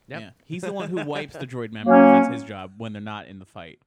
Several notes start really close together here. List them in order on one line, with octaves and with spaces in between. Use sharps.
A#3 F#3 C#4